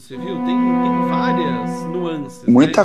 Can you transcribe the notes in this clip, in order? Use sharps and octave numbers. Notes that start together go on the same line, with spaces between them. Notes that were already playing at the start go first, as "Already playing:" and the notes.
F3 B3